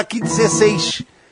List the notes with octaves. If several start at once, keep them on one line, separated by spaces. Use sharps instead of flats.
E2 D#3 A#3 E4 A#6
B5
C#6
E2 D#3 A#3 E4 B5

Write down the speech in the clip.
aqui 16.